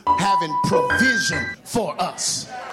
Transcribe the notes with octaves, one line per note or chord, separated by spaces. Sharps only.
B5
B4
G6
B6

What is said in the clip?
having provision for us.